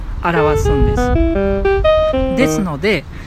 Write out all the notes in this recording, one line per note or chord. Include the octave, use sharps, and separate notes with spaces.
A4
G#4
B3
E4
G3
G4
D#5
C4
D#3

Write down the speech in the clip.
表すんです。ですので